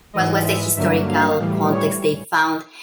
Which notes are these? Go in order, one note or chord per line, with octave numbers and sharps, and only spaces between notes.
G#2 E3 G#3 D#5
E5
G2 D3 F#3 A#3 E5
F5
A2 E3 G3
C#5